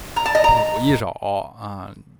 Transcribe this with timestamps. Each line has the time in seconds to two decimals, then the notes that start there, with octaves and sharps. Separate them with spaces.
0.16 A#5
0.26 A5
0.35 D#5
0.44 A#5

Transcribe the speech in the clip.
补一首啊，